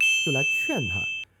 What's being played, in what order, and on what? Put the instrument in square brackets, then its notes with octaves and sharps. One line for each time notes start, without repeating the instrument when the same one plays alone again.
[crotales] E7 G7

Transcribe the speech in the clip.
就来劝他。